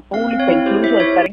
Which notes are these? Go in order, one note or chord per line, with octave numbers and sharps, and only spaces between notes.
C4 F5
C4
C#5
E4
G4 C5
E4 E5
E4 C#5